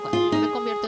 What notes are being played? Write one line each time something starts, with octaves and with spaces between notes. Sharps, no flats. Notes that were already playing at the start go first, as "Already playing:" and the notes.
Already playing: G#4
F4
D#4